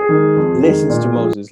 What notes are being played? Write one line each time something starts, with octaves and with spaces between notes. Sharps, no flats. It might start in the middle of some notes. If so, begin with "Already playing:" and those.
Already playing: G#4
D#3 G#3
F2
D#3 G#3
A#2
F3 G#3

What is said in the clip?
listens to Moses.